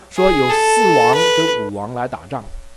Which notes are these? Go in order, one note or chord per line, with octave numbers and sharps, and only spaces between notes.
G#4
A4
B4